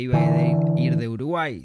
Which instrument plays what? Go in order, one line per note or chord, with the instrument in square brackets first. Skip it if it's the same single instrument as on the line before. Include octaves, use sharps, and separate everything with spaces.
[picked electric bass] D3 E3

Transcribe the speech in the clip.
iba a ir de Uruguay.